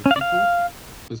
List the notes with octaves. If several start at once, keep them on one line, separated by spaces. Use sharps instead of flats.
C#4
F5
D5
F5